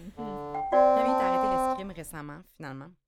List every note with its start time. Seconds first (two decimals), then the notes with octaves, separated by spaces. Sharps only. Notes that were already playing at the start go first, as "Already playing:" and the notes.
0.17 D3
0.55 G5
0.72 C4 F#4 D5 G5
1.08 A5